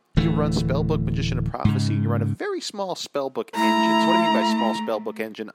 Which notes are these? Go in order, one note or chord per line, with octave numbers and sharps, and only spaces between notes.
D1 E3 A3
G#2 C#3
A3 E4 A#5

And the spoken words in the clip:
you run Spellbook Magician of Prophecy. And you run a very small Spellbook engine. So, what I mean by small Spellbook engine?